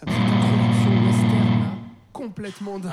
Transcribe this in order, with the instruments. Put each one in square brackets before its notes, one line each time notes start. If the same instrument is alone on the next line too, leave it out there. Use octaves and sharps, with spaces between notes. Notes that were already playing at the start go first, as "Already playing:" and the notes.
[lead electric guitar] G2 A#2